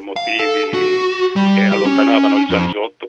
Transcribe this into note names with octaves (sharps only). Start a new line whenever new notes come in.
F5
A4
F#4
G3
G4
C#4
F2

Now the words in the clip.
motivi che allontanavano il Giangiotto